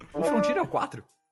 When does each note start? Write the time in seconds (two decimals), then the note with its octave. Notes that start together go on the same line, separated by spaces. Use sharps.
0.14 D3
0.21 E3
0.27 D4